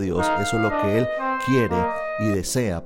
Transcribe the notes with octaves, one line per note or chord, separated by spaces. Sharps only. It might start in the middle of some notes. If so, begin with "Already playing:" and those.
D#4 F5
D4 D#5
C4 C5
A#3 D#5